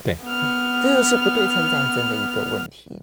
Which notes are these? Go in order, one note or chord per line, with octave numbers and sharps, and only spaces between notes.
B3 F6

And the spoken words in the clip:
对，这就是不对称战争的一个问题。